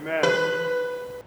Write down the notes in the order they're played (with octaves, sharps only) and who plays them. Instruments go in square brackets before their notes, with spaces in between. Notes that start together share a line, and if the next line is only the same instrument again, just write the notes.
[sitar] B4